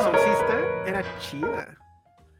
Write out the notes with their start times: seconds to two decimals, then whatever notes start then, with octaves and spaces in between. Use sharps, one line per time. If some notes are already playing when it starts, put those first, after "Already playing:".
Already playing: B4 D#5
0.14 A#4 C#5
0.40 B4
1.43 A#4